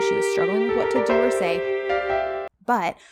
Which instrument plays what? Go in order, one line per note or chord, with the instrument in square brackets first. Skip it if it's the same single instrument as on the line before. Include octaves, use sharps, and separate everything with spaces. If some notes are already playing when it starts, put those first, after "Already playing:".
Already playing: [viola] G4 [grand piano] A#4
[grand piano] A4
A#4
A#4 D5
[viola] G4 [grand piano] C5 E5
[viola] G4
[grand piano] D5 F5
E5 G5